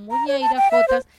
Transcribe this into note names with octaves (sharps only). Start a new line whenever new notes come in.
A#5
C#5
A5
G5
E5
C5